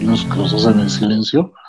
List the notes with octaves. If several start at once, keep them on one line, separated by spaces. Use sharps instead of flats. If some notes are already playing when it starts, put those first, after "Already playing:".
Already playing: F2
A3
C3
E3
G3
C#3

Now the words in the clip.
unos que los hacen en silencio,